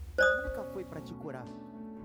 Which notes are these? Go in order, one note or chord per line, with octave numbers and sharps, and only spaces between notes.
C5 D5 D#6